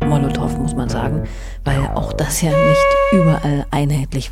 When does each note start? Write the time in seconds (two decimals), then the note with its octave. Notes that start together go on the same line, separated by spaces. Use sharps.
0.01 D1 D#3 A#3 B3
0.86 A#1 F2 A2
1.66 G#1
2.50 C#5